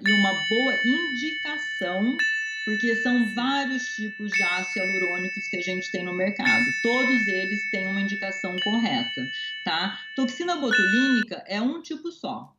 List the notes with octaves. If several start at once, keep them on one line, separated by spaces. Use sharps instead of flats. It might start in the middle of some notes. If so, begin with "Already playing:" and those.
A6 C#7 F#7
A6 E7
A6 C#7 E7
A6 C#7 E7
A6 F#7
F#6 A6 E7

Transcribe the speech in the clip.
E uma boa indicação porque são vários tipos de ácido hialurônicos que a gente tem no mercado. Todos eles têm uma indicação correta, tá? Toxina botulínica é um tipo só.